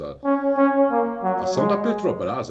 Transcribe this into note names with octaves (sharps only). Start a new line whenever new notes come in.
C#4
C#4
A#3
F#3
G#3